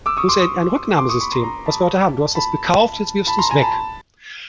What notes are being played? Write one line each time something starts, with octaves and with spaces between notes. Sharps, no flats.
D6 E6
C#6 D#6
C6 D6
C#6 D#6
C6 D6
C#6 D#6
B5 C#6
A#5 C6
A#5 C6
A5 B5
A5 B5
A5 B5
A#5 C6
G#5 A#5
A5 B5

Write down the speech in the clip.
muss ja ein Rücknahmesystem, was wir heute haben. Du hast das gekauft, jetzt wirfst du es weg